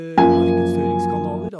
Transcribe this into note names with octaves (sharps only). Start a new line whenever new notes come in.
F#2 F3 A#3 G#5